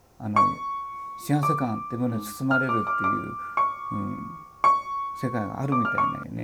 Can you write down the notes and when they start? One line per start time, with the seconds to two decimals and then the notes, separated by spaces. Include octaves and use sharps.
0.36 C#6
1.43 D6
2.51 F6
2.69 D6
2.87 D6
3.04 D6
3.57 C#6
4.64 C#6
5.72 D6
5.85 F6
5.98 C#6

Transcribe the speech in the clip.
あの幸せ感っていうものに包まれるっていう、うん、世界があるみたいなよね。